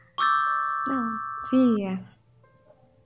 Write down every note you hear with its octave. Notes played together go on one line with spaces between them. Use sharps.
C#6 D6 E6 G6 A6